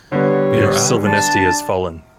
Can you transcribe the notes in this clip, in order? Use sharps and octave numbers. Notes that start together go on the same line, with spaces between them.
D3 G3 B3 C#5
D4 A5